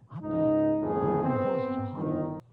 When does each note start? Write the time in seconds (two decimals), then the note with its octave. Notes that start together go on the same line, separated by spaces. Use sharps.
0.21 C#2 G#2 D#4
0.82 G1 F2 A2 D#3 G#4
1.22 B3 C4
1.96 G1 D#3